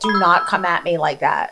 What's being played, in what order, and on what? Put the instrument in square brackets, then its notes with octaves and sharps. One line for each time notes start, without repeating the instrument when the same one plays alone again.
[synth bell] B5
G#6
E6